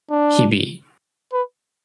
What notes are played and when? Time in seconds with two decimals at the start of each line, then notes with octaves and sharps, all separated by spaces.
0.11 D4
1.33 B4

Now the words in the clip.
日々